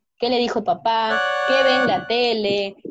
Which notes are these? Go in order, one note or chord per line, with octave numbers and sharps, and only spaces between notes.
C#5 D5 F#5 F#6